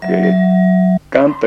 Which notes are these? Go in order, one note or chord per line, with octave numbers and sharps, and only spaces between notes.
F#3 E5
F#3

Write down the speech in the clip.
que canto